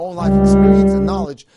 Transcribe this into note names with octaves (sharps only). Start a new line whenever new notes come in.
C#2 G3